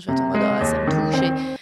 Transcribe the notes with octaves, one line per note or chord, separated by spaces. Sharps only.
C3
G#3
D#2
D#3
C4